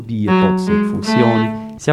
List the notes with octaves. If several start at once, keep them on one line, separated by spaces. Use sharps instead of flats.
F#3
G#3
A3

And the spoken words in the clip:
dia, pode ser que funcione. Se